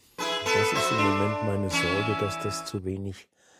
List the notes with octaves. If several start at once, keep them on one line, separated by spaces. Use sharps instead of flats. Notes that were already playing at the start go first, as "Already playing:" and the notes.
E4 G#4 B4
B3 A4 B4
F#4 C5 E5
D4
E3 C#4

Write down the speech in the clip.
Und das ist im Moment meine Sorge, dass das zu wenig